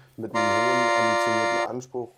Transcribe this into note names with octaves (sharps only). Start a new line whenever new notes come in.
F4 D5 A#5 C6